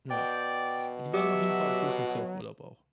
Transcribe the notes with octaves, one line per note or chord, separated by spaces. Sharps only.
B2 D5 G5
F#3 G4 E5 D6